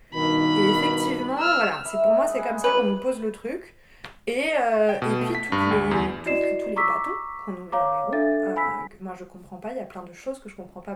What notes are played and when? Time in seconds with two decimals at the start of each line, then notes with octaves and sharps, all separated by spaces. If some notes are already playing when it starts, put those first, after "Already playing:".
0.14 G2 B2 D#3 B5
1.38 E6 F6
1.85 E5 B5
2.00 D#3
2.21 G#3
2.36 F#5 G#5 B5
2.49 G#3
2.64 F#3 G3 B4
4.89 G5
5.02 B2
5.21 A3
5.35 B6
5.52 G2
5.71 D2
5.91 E2
6.26 E4 F#4 D5 D#5 C7 E7
6.76 A#5 C#6 D6 E6 B6
7.72 C#5 F5 A#5 D6
8.13 D4 A4 E5 A6
8.56 G#5 B5 E6 B6